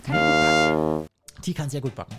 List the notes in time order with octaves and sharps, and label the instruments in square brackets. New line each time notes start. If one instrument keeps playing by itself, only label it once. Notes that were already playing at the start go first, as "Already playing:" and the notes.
[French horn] D#2 [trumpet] F5